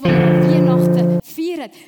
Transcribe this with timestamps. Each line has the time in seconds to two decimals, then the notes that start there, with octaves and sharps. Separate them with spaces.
0.05 D3 F3